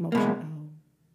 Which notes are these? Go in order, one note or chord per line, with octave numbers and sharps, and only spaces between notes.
B2 G#3 A#3